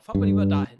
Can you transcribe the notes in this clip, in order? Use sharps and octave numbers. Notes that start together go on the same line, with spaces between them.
G2